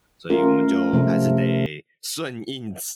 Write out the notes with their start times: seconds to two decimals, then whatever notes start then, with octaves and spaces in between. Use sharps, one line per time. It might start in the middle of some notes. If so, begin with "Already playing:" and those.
0.30 A3 C#4 F4 A#4
0.93 C3 F3 A3